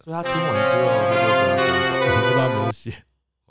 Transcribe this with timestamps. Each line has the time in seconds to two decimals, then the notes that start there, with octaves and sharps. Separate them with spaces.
0.23 C3 F3 C4
0.53 C#4
0.82 C#4
1.11 F4
1.57 F#4
2.01 B4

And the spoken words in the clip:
所以他听完之后，他就跟他分手了。我不知道没有写，